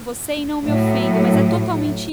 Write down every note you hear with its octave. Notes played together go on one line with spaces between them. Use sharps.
A2 F#3